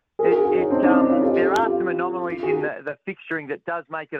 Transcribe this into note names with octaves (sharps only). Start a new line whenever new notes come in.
G#4 A#4
F#4 G#4
F#4 G#4
C#4 D#4
C4 D4
D4 E4
C#4 D#4
D#4 F4
G4 A4
G4 A4
F4 G4
F#4 G#4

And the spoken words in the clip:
it it um there are some anomalies in the the fixturing that does make it